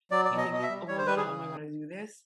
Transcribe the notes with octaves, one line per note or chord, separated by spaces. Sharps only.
F#3 D5
D5
B2
D#5
B2 D#5
E5
G3
G3 C#5
C5
G3 B4
G#4
C#3